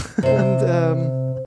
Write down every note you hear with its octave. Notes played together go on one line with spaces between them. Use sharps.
C3 C5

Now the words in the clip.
und ähm,